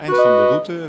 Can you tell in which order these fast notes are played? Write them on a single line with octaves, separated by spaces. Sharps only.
F#4 B4 D#5